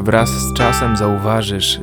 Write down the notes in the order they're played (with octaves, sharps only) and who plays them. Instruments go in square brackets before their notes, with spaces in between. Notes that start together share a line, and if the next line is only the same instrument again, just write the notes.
[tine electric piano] C2 D6
[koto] G4 A4
[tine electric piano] G5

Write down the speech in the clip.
wraz z czasem zauważysz,